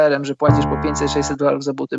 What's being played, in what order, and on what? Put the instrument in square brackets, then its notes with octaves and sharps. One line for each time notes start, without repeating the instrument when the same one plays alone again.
[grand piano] D2